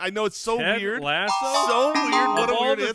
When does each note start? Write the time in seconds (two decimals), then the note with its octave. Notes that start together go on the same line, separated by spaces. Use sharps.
1.28 G5 A#5 B5 D6
1.54 E5 G#5 C6 C#6 D#6
1.70 D6
1.95 C#4 D4 A5 B5 D6
2.12 G#4 G5 A#5 C6 D#6
2.37 G#6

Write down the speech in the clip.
I know it's so weird. Ted weird. Lasso? So weird. What of a all weird the answer.